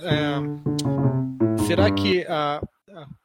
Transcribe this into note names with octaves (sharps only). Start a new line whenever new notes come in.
D3
D3
C#3
C#3
C3
A2
G#2
G2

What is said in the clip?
É, será que a, a,